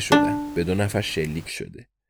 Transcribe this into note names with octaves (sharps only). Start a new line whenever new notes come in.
D4